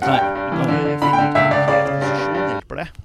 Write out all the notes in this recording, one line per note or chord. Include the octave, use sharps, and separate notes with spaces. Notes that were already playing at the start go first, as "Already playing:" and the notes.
G2 F#5
G5
G2
G2
E3
D3
D3
D3 B5
G5
D3
C#2 E5
C#2 D5
C#3 D5
C#3
G2
G2
G2